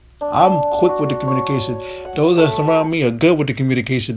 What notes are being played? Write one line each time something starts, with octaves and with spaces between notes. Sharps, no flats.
D4
F#4
C#5
F#5
A3